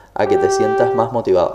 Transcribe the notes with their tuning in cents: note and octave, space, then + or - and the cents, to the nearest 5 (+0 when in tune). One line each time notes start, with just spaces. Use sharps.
G4 -10